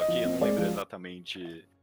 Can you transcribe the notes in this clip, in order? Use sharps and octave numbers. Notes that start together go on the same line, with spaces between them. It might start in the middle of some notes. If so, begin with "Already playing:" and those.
Already playing: D#5
F3
C4
G#3 D5
F3